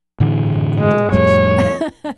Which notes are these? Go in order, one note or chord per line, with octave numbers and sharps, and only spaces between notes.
A2 D3 E3
G#3
F2 A2 G3 C#5